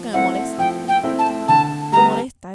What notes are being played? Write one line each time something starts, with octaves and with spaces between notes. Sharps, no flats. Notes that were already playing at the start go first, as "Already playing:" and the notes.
Already playing: F3
A3 C4 E4 F#5
F3 G5
G5
A3 C4 E4
A5
D3 A5
G3 B3 A#5